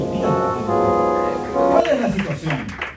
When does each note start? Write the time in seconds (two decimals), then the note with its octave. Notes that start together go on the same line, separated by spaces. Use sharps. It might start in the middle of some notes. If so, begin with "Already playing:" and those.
Already playing: F#2 F3 G#3
0.23 F#4 A4
0.67 G#2 F#3 B3 F4 G#4
1.53 F#3 B3 C#4 F4